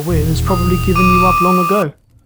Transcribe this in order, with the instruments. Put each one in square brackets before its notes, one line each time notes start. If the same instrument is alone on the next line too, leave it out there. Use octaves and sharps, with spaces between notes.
[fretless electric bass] D#1 E2
[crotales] D#6
D6 D#7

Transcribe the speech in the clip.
with has probably given you up long ago.